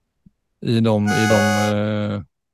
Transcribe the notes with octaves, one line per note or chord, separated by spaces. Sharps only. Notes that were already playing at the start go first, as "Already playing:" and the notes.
G#4 F#5
C#5